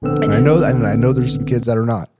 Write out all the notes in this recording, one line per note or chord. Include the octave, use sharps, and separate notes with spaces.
A#1 D3 B3 C4 E6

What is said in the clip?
It And I know, and I know there's some kids that are not.